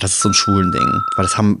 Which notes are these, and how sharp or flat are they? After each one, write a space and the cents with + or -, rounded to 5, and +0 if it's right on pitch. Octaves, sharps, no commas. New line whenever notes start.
E6 +25
E6 -30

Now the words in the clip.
das ist so ein Schulending. Weil das haben